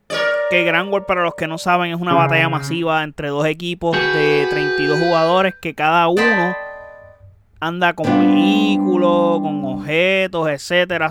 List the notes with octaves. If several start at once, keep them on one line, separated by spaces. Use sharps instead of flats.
A#4 C#5 D5
C#3
F#4 G#4 B4 G6
D5 D#5 G5 A5 B5 C6
G3 B3 C4 D4 F4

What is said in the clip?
que Grand War, para los que no saben, es una batalla masiva entre dos equipos de 32 jugadores que cada uno anda con vehículos, con objetos, etcétera.